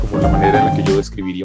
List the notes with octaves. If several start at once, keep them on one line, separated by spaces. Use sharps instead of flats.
A#1 G#2 D#3 C#5
F5
G5
G#5
G1 G2 D#3 G5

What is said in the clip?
como la manera en la que yo describiría